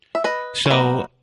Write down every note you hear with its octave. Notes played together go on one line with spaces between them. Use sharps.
E5
B4 D#5
C#5
F#3 A#3 D#4 B4 D#5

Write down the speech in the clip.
So